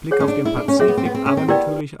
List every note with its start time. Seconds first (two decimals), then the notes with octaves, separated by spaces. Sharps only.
0.11 G#4 C#5 F#5
0.20 C#4
0.28 D4
0.45 E4
0.57 D4
0.68 C#4
0.79 C4 G#4 C#5 E5
0.88 B3
0.97 C4
1.05 B3
1.14 C4
1.26 C#4
1.37 C4
1.48 B3 E4 G4 A#4 D5 G5